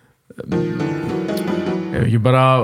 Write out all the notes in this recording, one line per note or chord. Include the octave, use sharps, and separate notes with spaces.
D#3 F3
D3 E3
E3 F#3
F#3 G#3
F3 G3
E3 F#3